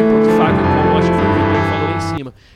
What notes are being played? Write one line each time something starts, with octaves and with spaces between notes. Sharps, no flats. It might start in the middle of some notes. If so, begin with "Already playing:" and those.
Already playing: E3 A3
D3
F3
F1 G3
F2
F3 A3
E4
G2 G3
E3
E3